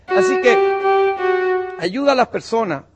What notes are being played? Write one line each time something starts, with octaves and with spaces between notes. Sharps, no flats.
F#4
G4
G4
F#4